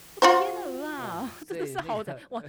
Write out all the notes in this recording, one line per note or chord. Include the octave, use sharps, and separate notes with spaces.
F4 F#4 C5